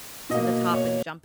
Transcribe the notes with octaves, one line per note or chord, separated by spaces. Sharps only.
B2 A#3 D#5
C#5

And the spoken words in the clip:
to the top and jump